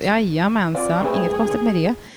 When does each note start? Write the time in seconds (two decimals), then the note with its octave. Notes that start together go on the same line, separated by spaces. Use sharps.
0.75 C4 F4 C5 D5
1.04 A3 C4 G#4 B4